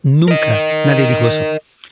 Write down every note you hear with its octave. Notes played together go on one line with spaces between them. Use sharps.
A#4 D#5